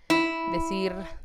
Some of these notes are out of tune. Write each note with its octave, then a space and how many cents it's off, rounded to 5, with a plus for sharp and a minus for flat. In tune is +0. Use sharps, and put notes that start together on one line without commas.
E4 -5